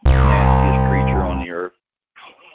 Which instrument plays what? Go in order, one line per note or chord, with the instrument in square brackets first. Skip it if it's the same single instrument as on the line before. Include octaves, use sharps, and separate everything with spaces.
[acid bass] C2